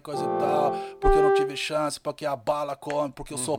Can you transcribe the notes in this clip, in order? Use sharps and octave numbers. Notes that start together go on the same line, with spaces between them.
A#2 F3 A3 G4
G4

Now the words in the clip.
coisa e tal, porque eu não tive chance, porque a bala come, porque eu sou